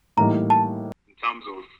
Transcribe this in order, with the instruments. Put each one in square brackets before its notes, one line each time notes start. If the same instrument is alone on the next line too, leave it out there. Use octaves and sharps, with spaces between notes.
[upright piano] A2 E3 G3 A#3 D#4 [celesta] A#5
[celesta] A5